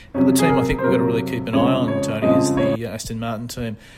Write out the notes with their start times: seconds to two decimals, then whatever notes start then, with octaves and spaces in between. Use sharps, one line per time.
0.14 F2 C3 F#3 C#4
0.39 G#4
0.49 A#4
0.78 C5
0.84 F2 C3 F#3 A#4
1.53 F2 C#3 F3 G#3 C#5
1.88 C#5
2.22 F2 C#3 F3 G#3 D#5
2.57 C#5